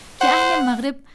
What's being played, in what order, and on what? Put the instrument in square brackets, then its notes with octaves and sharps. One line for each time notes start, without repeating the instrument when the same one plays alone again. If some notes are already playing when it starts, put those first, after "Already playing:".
[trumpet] C5 [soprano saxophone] F#5